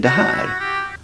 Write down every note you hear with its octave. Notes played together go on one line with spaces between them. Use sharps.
F#4
F#4
E4
F#4
G4